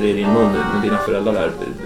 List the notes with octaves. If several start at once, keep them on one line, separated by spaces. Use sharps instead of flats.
A3 D4 D#4 G4
F#4 G4 A#4 F#5
G4 D5 F#5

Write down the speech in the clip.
det i din mun med dina föräldrar där.